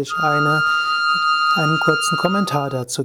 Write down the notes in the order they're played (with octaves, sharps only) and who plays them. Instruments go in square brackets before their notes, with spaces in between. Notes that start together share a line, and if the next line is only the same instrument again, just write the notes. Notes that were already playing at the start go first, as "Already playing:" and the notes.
[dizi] D#6 [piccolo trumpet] F6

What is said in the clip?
ich eine, einen kurzen Kommentar dazu